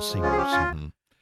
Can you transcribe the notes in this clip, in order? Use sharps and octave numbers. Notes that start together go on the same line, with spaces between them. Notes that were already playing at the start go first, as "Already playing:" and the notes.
Already playing: G#3
F3
C#4 F4
G#4
C#4 G4
F4